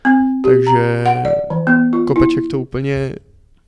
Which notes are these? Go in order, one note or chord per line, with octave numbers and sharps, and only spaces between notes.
C4
G4
A#5
F#5
D5
E3
B3
F4
E4